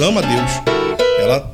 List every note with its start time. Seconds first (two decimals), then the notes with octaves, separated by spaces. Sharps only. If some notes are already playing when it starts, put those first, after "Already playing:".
0.22 F#2 G3 D4 G#5 A5
0.36 C3 A3 C#4 E5 A5
0.66 D3 G3 E4 F#4 A4 A#4
0.99 A#4 B4 E5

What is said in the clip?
ama Deus. Ela